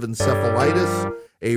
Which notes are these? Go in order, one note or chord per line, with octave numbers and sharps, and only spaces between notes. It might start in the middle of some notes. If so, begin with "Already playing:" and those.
G2 G3 A4 C#5 D5
F3 A#4